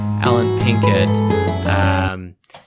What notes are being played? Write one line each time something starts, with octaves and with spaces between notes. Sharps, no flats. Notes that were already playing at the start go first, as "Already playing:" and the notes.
Already playing: G#2
E3 F#4
G#2 G#4
B4
G#2 B4
A4
F#2 G#4
E4
F#2 D4
C#4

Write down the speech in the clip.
Allen Pinkett, um,